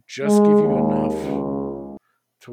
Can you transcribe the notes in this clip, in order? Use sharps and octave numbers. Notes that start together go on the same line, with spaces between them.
G#3
D#2
C#2